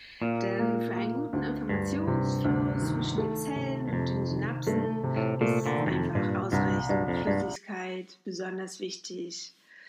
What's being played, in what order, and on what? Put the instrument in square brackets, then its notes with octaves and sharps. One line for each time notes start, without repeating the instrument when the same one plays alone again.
[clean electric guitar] A#2 [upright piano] A#3
[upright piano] A#3
A#3
D2
[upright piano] D2 [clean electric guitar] G2
[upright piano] C3
D2
D#3
A3
C3
[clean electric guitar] G2
[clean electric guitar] F2 [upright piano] C3
[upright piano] D#3
[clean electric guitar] G2 [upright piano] A3
[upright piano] C3
[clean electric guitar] A2
[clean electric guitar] A#2 [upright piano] A3
[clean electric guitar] A#2 D3
[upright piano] D#3
[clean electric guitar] G2
F2
[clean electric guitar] G2 [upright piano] A#2
[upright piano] C2 [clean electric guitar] G2
[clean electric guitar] G2 [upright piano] D4
[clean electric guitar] F2
[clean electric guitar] G2 [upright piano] D4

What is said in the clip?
Denn für einen guten Informationsfluss zwischen den Zellen und den Synapsen ist einfach ausreichend Flüssigkeit besonders wichtig.